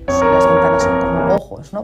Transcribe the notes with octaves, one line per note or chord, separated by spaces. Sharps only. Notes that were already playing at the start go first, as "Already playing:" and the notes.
F2 C#5
A#4
C#5
E3 A#3
A#4
F2 A#4
E3 A#3